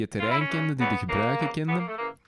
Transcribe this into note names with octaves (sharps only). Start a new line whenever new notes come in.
G2 E3 F4
E4
C#4
G2 E3
E2 C#3 E3 B3
E2 C#3 E3 A#3
E2 C#3 E3
E2 C#3 E3 B3
A#3
A3
C#3 E3 A#3